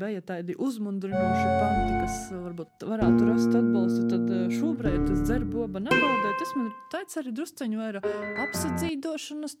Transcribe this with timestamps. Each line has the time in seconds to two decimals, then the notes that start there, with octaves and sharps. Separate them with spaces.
1.12 F#2 C3 A3 C#5 F#5
1.75 E1 F4
3.02 A#2
4.85 D1 D3
5.91 C5
8.03 G#3
8.22 B6
8.36 B6
8.54 F2